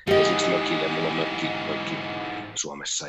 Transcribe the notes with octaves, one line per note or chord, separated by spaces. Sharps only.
G#2 E3 G4 D#5